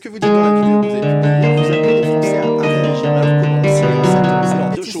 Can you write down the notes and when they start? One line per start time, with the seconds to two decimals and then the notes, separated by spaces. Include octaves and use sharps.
0.22 G#3 G#4
0.43 G#3
0.63 G#3
0.83 G#3
1.02 D3
1.23 D3
1.42 A#3 C5
1.57 D#5
1.63 D#3
1.73 E5
1.83 A#3 E5
2.03 D#3
2.23 G3
2.42 A#3
2.63 D3 D#5
2.84 C4
3.03 D3
3.22 D3
3.43 D3
3.64 G3
3.83 B2
4.03 F#3
4.24 F#3
4.43 F#3